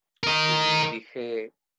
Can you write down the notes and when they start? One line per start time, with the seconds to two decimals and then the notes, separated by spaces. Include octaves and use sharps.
0.24 A#4 D#5